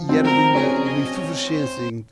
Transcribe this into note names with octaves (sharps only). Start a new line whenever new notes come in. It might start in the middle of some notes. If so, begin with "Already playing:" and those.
Already playing: F3
C4
A#4
C#4 G#4
D#5
C#5
C5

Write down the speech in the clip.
E era de uma, de uma efervescência